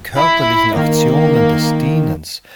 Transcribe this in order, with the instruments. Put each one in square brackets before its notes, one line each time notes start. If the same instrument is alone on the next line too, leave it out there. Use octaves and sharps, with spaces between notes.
[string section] E4
[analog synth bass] D#3 [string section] A#3